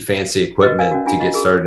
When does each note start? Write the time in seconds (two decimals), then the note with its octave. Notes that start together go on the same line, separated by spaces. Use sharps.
0.63 F#4 A#4 B4 D#5
0.79 A#4 D5 F5 G#5
0.91 C#4 F#4
1.06 D4 F4 F#4 G#5
1.20 F4 F#4 D#5
1.34 F#4 G#4 A#4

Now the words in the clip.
fancy equipment to get started